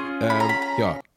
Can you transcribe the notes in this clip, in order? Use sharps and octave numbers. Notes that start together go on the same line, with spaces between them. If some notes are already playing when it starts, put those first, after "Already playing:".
Already playing: C#4 F4 G#4
B5
A#5
B5
A#5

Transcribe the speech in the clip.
Ähm, ja,